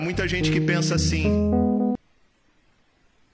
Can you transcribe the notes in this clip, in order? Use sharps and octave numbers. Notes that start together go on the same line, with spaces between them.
G1
D#3
F#3
E2
G#3
B3
B3